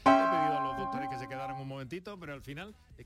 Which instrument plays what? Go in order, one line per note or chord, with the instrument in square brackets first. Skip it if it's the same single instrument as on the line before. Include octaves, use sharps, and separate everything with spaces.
[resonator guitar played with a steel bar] C#4 E5 [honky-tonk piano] G5 C6